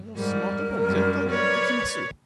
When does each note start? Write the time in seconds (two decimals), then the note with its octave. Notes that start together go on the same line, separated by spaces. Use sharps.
0.16 G#2 G3 A#4
0.85 F#2 G3
1.29 B4 C#5 D5